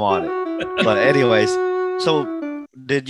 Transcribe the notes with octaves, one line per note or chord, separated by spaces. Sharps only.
G4
E4
F#4
E4
F#4
E4
D4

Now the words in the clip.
on it. But anyways, so did